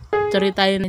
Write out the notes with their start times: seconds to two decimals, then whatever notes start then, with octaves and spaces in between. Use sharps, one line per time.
0.13 G#4